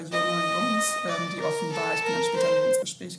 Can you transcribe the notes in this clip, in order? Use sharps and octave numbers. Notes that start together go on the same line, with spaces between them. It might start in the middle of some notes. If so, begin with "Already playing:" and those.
D#5
D5
A#4
A4
A#4
C5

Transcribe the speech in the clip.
junge Jungs, ähm, die offenbar, ich bin dann später mit ihnen ins Gespräch